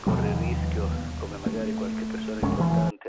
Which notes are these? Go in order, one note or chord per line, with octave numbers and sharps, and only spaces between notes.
D#2 B2 F3 G3
A3
E1 F2 G#3 C#4
E3 F3 A3